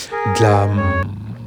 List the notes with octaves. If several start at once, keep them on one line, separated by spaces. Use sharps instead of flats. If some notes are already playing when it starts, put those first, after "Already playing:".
G#4 A#4
G#3
F2 C#5